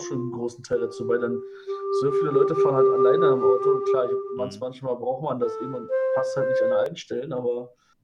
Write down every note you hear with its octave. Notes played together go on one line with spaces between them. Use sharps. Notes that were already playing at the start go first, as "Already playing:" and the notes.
Already playing: F4
G4
G4
A4
C5
C5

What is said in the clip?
schon einen großen Teil dazu, weil dann so viele Leute fahren halt alleine im Auto. Klar, ich, mhm. manchmal braucht man das eben und passt halt nicht an allen Stellen, aber